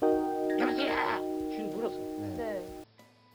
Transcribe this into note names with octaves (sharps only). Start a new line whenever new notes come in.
D#4 F#4 A#4 D#5 G5